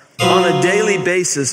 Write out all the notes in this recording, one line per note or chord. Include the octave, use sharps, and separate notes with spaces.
F3 F#3 B4 C5 F5 D#6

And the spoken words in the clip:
on a daily basis